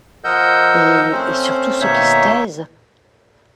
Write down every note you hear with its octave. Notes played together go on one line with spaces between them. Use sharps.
F3 A#4 D#5 F#5 E6 G6
A3 C4 C#4 C5
B2 D#3 A#3 D#4 C#5 E5